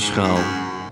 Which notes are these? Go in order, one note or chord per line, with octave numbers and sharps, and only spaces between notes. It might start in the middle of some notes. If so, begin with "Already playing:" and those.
G#2
G#2
G#2
F#2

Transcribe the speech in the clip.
schaal.